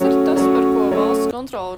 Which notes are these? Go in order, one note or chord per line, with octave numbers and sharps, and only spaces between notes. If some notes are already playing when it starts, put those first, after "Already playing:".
Already playing: F#3 A3 C#4 F#4 C#5
F#3 A3 C#4 F#4 C#5
F#3 A3 C#4 F#4 C#5